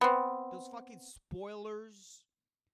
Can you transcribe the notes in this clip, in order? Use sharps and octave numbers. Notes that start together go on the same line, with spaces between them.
B3 C4